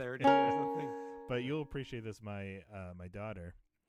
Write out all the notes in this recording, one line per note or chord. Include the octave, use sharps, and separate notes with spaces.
C#4 A#4